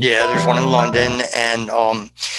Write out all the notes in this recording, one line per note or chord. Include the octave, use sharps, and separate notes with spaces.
B4 E5
E2 G3
D#5 B5 E6
D1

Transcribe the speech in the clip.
Yeah, there's one in London, and um,